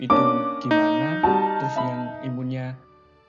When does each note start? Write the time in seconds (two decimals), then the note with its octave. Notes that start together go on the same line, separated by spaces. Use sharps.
0.10 A#3 C#4 D4 D6
0.71 D#4
1.23 G3 F#4 A5
1.76 E5 B5